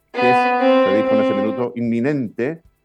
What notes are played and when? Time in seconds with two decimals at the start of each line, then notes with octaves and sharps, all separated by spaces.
0.14 B3
0.60 C4
1.05 C4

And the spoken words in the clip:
que es, se dijo en ese minuto, inminente